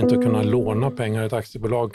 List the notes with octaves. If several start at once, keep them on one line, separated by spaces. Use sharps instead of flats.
B3